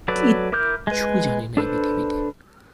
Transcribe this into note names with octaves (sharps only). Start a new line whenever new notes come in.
F#3 A4 B4 D5
E4 A#4 D6 F6 G6
G#3 B4
D4 A4 B4 C5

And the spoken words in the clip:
কিচ্ছু জানি না এই পৃথিবীতে।